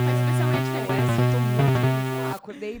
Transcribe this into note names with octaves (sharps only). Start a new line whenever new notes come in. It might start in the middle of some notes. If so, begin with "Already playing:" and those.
Already playing: B2
C3
C3
B2
A#2
B2
C#3
C3
B2
C3